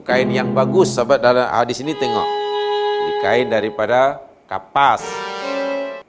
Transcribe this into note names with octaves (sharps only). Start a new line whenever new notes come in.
C3 G#3 B3 C#4 F4 G4
G#4 B5
F#3 G3 A3 A#3 A#4
C#4 C5 E5